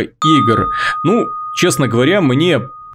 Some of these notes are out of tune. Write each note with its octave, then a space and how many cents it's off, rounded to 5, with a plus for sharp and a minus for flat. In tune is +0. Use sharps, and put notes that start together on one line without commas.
D#6 -10